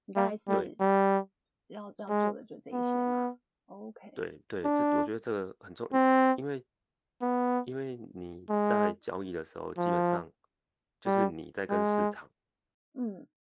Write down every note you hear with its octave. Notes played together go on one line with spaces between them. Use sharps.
G3
G3
G3
G#3
B3
D4
C4
B3
G#3
F3
G3
G#3